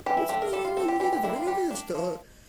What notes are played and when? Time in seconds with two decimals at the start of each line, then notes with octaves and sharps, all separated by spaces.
0.06 E3 G4
0.17 E4
0.29 A3 D4 G4
0.42 A#4
0.53 G3 A4
0.65 F4
0.77 C4 A4
0.88 G4
1.00 E3 G4
1.13 G4
1.23 G3 A#3 D4 E4
1.36 F4
1.47 G3 G4
1.71 D4
1.95 F3